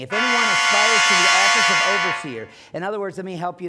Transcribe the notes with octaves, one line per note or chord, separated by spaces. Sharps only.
B3 C#4 D4 F4 F5